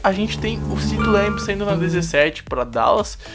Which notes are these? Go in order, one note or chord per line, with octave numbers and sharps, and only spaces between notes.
D2 G#3
A#4 D6 F6
E3